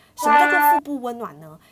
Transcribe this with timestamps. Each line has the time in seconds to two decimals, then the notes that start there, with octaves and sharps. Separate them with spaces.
0.19 B5
0.23 D4 A5
0.47 A5